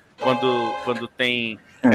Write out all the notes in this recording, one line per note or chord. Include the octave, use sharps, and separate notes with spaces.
C#3 D4 B4 C5 G#5